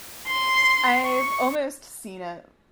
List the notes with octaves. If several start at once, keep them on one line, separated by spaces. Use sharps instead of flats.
C6
C#6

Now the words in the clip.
I've almost seen it